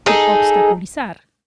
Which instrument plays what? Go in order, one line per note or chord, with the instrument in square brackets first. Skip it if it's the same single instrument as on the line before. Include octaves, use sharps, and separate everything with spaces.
[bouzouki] D#4 G#4 A4